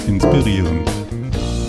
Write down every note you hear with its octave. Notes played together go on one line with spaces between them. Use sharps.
D3 F3 C4 E4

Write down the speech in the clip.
inspirierend.